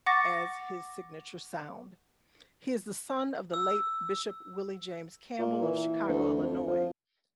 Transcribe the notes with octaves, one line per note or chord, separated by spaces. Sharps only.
F#5 C#6 D6 A6 A#6
E6
A#2
E3
D2
F2
F3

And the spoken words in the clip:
as his signature sound. He is the son of the late Bishop Willie James Campbell of Chicago, Illinois.